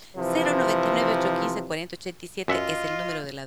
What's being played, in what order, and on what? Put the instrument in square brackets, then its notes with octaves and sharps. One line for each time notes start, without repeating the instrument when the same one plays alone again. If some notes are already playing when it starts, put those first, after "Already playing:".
[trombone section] C3 E3 F3
[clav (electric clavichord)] F#2 E5 F#5 [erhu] F4 [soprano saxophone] D#5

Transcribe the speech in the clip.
099 815 4087 es el número de la